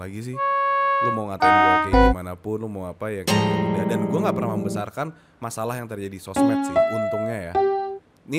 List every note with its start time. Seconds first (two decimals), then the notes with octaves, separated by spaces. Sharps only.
0.36 C#5
1.42 D#4 F#5
1.93 G#1 C4 B4 F#5
3.27 A2 F3 G3 G#3 D#5 A#5
6.36 C#4
6.76 E5
7.55 G4